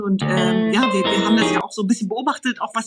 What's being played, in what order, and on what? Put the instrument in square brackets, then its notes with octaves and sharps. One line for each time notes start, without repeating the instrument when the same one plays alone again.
[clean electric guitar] D2
A3
C5
E2 E3 G#3 A#4
F3 D#4 G4 G#4 C#5